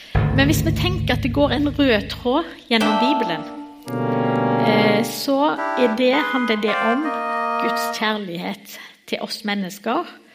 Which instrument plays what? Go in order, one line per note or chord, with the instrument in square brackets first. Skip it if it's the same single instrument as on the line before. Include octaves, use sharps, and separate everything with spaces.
[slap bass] G#1 D2 A2
[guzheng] A#3 D4 E5 G5
[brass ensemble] B2 D3 G3 A3 A#3 C#4
[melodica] D4 E4 G4
G#4 B4 C6
C5 D5 F5 G5
A#3 D#5